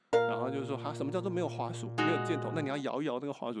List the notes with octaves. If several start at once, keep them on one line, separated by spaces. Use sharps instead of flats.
A#2 A#4 F5
G#3 D#4 F#4